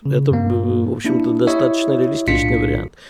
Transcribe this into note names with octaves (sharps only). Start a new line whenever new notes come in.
C#3
G2 A#3
A#3 D4 E4
E4 G4 C#5 D#5 E5
B1 A2 D4 F4 B6 C#7